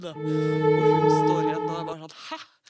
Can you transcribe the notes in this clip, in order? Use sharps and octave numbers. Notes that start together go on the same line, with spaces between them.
D#3 A4